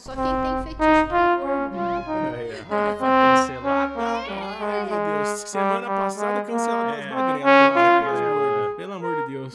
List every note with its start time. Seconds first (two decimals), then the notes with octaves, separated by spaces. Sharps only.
0.17 C4
0.80 D#4
1.12 F4
1.44 C#4
1.76 F4
2.08 D#4
2.71 G#3
3.02 C4
3.65 C#4
3.96 A#3
4.29 G3
4.60 G#3
4.91 G#3
5.55 G3
5.87 G3
6.18 G#3
6.50 A#3
7.13 C4
7.45 C#4
7.76 F4
8.07 G#4
9.02 A#4